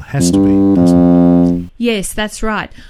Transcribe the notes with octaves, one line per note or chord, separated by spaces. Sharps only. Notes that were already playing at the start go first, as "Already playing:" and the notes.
F2
G2
F2